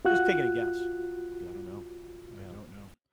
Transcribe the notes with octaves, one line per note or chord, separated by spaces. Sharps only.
F4 F#4 F#6